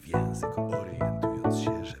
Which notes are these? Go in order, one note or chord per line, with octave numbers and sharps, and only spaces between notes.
A1 F#4 B4
A4 D5
A2 A3
B4 E5
A1 B4 E5
E4 A4
A2 A3 D4 F#4
E4 A4